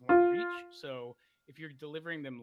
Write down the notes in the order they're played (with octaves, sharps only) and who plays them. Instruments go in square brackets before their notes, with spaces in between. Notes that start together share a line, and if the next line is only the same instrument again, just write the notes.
[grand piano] F4